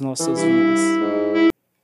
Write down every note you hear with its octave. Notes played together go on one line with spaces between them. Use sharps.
E3
G2 E4
G#2
E4